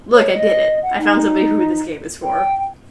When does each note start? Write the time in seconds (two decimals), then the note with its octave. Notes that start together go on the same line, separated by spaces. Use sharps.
0.14 C#5
0.33 D#5
0.83 F#5
0.99 D#4
2.24 G5